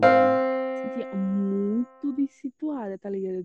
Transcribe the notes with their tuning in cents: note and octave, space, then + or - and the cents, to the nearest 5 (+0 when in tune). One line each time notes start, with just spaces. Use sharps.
C4 +0 F5 +0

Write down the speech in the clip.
Hum sentia muito dessituada, tá ligado?